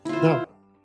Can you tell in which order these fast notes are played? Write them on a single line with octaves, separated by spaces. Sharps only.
E4 F4 C5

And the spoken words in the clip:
那